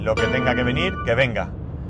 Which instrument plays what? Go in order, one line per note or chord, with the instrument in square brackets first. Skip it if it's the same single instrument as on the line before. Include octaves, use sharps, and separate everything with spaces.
[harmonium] E2 [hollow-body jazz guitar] A3 A#4 [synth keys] D6 F#6